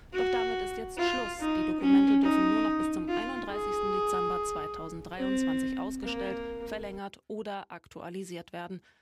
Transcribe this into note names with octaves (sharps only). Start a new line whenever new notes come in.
F#4
F4
D#4
C#4
D#4
F4
G#4
C4
A#3